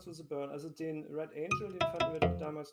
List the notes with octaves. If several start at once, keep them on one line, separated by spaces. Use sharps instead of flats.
D#6
E4
E4
F2